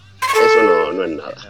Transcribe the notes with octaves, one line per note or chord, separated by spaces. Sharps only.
C6
C#6
A4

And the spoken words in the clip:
Eso no, no es nada.